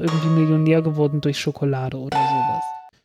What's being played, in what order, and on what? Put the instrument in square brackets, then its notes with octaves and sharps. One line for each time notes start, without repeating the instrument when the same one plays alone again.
[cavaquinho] C#5 D#5
F#5 A5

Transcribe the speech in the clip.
irgendwie Millionär geworden durch Schokolade oder sowas.